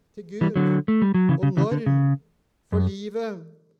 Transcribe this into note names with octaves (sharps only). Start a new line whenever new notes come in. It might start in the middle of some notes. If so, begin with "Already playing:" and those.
E3 G3
D3 F#3
A3
G3
F#3
C#3 E3
C#3
C#3 E3
D3
C#3
F#2